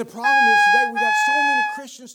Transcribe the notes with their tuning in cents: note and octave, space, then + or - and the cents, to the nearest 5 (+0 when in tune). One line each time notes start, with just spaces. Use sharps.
G#5 -15
G#5 +40